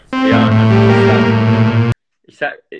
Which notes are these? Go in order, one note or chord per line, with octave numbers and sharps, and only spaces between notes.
C4
A2
A2
G3
A#3
A2
A2
A#2
A#2